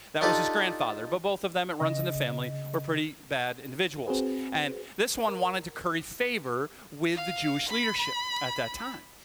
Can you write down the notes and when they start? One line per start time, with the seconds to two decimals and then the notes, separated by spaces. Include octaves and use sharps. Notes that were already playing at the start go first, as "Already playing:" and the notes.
0.21 D4 D#4 F4 G4 A4 D5
1.80 C#3 D#5
4.07 C4 F#4 G#4 B4
5.28 A#4
7.15 F5
7.69 B5